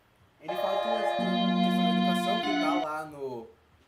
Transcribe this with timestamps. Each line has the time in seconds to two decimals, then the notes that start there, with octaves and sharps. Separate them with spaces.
0.48 F4 D5 D#5 G#5
1.19 F#3 A#3
2.43 D4 E5 F#5